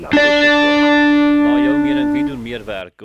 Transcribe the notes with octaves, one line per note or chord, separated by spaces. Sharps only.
D4 D5